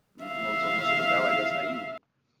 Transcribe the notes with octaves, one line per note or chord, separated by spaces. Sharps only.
E5 F5